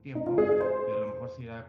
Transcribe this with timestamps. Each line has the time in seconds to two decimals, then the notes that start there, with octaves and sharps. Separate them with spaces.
0.15 D#4
0.27 F4
0.38 G#4
0.49 G#4
0.60 C5